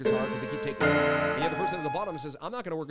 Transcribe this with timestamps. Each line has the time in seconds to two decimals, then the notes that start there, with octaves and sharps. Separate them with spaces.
0.05 G#3 A3 C5
0.80 F1 D3 D4 D#5 F6 C7
1.42 G#5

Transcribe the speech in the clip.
as hard because they keep taking. And you have the person at the bottom that says, I'm not going to work